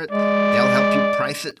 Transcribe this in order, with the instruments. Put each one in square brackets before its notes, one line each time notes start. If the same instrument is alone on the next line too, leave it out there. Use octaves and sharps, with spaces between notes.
[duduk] G#3 [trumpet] D5